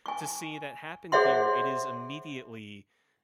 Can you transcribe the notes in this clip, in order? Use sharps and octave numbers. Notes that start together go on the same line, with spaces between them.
G#5 C#6
G#4 C5 C#5 E5 F#5 C6